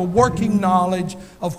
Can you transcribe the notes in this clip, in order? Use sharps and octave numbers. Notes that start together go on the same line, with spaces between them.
B2
C3
F3
E3
G3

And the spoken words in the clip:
a working knowledge of